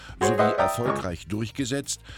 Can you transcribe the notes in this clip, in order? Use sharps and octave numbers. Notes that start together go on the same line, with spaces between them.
F#4 G#4 C5 C#5
G#4 B4 C5 D#5 E5 F#5
D5 E5 G5 A#5 D#6
C#2 G#3 C#6